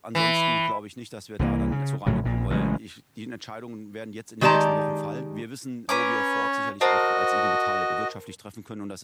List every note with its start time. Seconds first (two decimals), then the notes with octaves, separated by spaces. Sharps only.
0.15 E3
1.39 C2 E3 F#3 A#3
1.72 C#3
2.06 A#1 A2 C#3 F#3
2.24 A#1 A#2
2.50 A1 C#3 F#3 G#3
4.41 D#3 G#3 G4 D5 A5 A#5
5.89 C#4 B4 C#5 A#5 D6
6.81 F#4 A#4 C5 D#5 A5